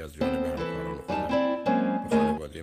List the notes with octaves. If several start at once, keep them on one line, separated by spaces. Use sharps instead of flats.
B3 C4 A4 C5
E3 E4 A4 B4
F#2 G3 D#4 A5
C4 E4 D5
F#3 G#3 A#3 C4 C#4
D#2 A3 D#4 G#4 A#4 D#5